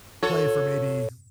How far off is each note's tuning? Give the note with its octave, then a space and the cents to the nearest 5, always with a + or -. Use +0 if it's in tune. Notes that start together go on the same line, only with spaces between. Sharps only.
F#4 -45 A4 +5 C#5 +0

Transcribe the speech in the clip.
play for maybe